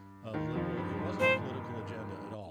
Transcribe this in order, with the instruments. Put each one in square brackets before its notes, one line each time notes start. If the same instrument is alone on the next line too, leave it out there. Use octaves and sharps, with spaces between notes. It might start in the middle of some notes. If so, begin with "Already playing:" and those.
Already playing: [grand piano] G2
D#2 D#3
F2 F3
G2 G3
G#2 G#3
[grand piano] A#2 A#3 [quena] C5